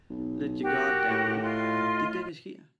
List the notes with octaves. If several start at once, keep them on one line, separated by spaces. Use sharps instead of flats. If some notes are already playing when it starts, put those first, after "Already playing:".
B1
F#4 G4 A#4
A2
F4 D#5 C6